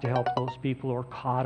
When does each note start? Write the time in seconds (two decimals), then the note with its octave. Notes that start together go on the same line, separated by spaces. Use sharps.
0.05 C#5
0.16 G5
0.26 F#5
0.37 B5
0.48 A#5